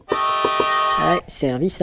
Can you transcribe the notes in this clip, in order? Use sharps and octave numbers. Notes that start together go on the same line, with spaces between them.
A3 G4 D#5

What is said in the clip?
Allez, service.